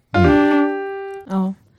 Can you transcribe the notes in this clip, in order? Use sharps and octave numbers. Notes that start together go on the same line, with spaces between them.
F4
D4 G4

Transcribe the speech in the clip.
Mm. ja.